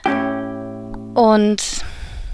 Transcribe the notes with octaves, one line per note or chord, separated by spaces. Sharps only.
A2 C#4 E4 G4